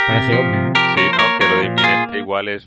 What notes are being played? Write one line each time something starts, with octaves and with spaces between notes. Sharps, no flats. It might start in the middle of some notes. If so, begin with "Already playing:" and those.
Already playing: G4 A#4
C3
F3
C3
F3 G4 A#4
A#3 A#4 C#5
C5
A#3 A#4 C#5
F3 A#4 C#5
A#2
A#4
A#3 F4 G#4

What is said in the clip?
parece obvio, ¿no? Sí, ¿no? Que lo de inminente igual es